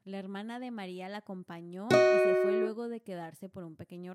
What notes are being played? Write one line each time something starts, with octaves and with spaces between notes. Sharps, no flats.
F#4 D#5